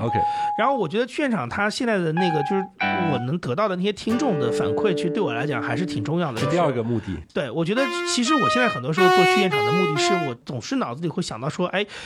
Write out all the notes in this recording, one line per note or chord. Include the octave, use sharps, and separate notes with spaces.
G#5
G5 G#5
G2 E4 F#5 G5
D3 G3 D4
C4 B4 D5
F4
D#5
F#4
G#4
F4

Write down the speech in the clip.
？OK，然后我觉得去现场他现在的那个就是我能得到的那些听众的反馈，其实对我来讲还是挺重要的。是第二个目的。对，我觉得其实我现在很多时候做去现场的目的是我总是脑子里会想到说，哎，